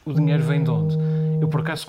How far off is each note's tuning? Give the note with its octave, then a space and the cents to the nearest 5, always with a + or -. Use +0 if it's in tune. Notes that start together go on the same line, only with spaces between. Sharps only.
D#3 +15